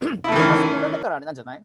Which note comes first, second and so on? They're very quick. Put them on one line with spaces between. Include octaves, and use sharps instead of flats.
E4 A3 E3 D#3 C#4